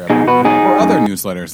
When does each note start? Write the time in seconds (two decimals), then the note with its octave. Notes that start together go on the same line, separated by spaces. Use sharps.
0.10 B2 D#4 G#4
0.27 B2 F#4 B4
0.45 F#3 D#4 G#4
0.63 F#3
0.80 F#2